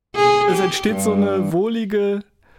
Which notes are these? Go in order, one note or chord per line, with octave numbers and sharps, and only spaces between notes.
G#4
G4
G2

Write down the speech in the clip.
es entsteht so eine wohlige